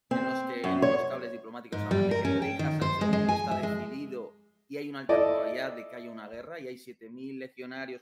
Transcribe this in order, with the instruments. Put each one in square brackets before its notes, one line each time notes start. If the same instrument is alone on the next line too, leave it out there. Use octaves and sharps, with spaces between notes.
[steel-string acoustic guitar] C4
F#2
C#5
G#2
G3
A#4
C#4
G5
D#3
C5
G#3
G#3
G#5
E5
G#3
[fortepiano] E4 A4 D5 D#5